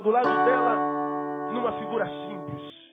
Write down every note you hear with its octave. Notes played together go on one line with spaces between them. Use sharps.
D3 F#4 F#5 D6